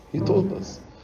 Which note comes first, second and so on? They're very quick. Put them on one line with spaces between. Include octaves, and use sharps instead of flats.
A2 G3 D#3 E3